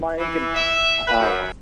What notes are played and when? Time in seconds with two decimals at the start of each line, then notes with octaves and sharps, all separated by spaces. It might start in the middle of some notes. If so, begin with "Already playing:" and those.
0.18 E3
0.55 E5
1.07 B4
1.19 F#2